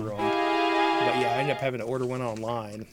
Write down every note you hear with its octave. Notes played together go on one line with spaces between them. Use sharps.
E4 G4 G#4 D#5 F5 G#5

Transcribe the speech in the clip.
through them. But yeah, I ended up having to order one online.